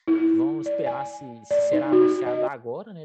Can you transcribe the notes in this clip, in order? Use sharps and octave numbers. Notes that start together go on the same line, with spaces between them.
E4
D5
G#5
D5
D#4
F#4
D#5